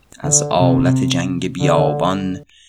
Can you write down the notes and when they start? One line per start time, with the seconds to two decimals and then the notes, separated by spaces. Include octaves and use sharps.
0.24 D3
0.57 C3
1.60 D3